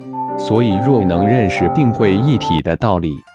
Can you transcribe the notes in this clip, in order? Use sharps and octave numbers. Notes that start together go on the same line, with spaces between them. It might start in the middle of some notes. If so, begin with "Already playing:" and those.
Already playing: C3
A5
G3 D4
C3 G5
G3 D4 F5
F1 G5
F2 D3
A5